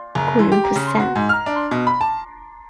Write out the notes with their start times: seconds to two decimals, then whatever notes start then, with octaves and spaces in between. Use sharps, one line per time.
0.15 F#1
0.39 E3
0.52 G4
0.76 C#3
1.00 F#4
1.16 G#2
1.29 F6
1.46 D4
1.71 B2
1.87 B5
2.01 A5